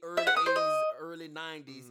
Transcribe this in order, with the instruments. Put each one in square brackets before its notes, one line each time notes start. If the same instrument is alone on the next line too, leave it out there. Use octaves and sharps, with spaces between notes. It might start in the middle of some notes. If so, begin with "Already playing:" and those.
[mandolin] E5
F#5
D#6
C5
D#5